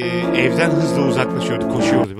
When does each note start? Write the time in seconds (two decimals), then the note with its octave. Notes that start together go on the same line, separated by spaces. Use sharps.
0.02 F3
0.21 A#3 C#4 E4
0.41 F3
0.60 A#3 C#4 E4
0.80 F3
1.00 A3 C#4
1.19 F3
1.39 A3 C#4
1.59 A2
1.78 E3 G3 A#3 D4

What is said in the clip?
evden hızla uzaklaşıyordu, koşuyordu.